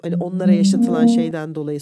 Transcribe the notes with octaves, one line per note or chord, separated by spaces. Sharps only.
F3
G3
C4
A#3